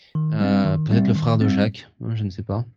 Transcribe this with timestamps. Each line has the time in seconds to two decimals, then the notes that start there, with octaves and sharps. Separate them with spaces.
0.15 D#3
0.41 G3 C4
0.65 D#3
0.91 G3 C4
1.16 D#3
1.41 G3 C4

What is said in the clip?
euh, peut-être le frère de Jacques, hein, je ne sais pas.